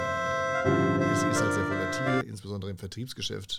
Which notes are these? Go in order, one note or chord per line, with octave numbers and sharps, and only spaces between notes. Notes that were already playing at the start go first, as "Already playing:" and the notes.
Already playing: F1 C3 C5 E5
F5
A1 G2 D3 F3 C5 E5
C5 E5
A#4 D5
C5 E5
C3 D5 F5